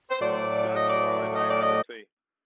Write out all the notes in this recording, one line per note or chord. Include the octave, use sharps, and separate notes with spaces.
C5
A2 F#3 A3 D5
D#5
D5
D#5
D5
D#5